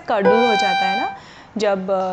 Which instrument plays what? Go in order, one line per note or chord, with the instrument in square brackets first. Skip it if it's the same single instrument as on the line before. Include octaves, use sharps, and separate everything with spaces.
[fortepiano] B4 [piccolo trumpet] G5